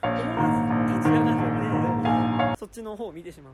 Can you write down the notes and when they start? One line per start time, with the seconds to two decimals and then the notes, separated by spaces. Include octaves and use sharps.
0.03 A#1 C#5 F5
0.37 G#2 D#3 A#3
0.70 A#1
1.04 G#2 D#3 A#3
1.38 A#1
1.71 G#2 D#3 A#3
2.05 A#1 F5 G#5
2.39 C#5 F5